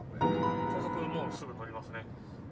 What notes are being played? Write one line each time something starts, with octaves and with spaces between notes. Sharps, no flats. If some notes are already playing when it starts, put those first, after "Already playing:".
A#1 G#2 E3 G3 B3 A#5
B5